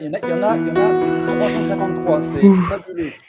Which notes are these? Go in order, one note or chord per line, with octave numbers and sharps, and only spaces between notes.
B3
E3
F#4
E3
B3
E3
F#4
E3